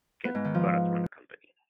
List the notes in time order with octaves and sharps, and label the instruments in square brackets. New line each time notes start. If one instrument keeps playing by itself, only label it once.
[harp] B3
G#2
D#3
F3